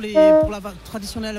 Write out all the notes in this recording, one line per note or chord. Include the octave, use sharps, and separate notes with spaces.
D#4